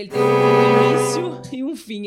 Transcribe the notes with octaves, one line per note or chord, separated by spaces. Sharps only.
C3 G3 B3 G#4